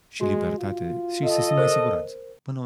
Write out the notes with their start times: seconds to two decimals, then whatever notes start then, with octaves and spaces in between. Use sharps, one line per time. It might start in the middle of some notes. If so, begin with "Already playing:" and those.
0.21 G#3 F#4
0.59 F4
1.24 A4 D#5
1.58 A#4 C5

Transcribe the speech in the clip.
Și libertate. Și să simt mai siguranță. Până